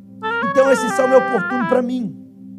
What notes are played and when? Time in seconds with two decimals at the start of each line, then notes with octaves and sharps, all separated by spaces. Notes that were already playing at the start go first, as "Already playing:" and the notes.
0.23 A4
0.31 A#4
0.42 C#5
0.54 C#5
0.65 A#4
0.77 A4
0.90 G4
1.38 F4
1.50 G4
1.61 E4